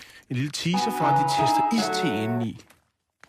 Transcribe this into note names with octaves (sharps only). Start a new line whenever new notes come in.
B3 F#4 G#5
C#3 E3 A#5
D#4 E4 G#4
F#3 A3 F#5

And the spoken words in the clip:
en lille teaser for, at de tester iste indeni.